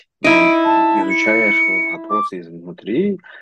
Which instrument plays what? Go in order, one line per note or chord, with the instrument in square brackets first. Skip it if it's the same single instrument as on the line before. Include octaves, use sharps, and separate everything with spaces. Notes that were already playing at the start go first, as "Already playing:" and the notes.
[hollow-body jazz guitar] D#4 E4 [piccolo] D7
[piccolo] A5
C#7
D6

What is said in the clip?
изучаешь вопросы изнутри,